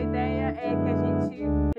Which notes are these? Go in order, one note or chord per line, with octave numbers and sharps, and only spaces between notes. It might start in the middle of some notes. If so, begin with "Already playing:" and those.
Already playing: E2 D3 A3 E4
F#2 D3 G#3 B3 E4
D2 D3 G#3 D4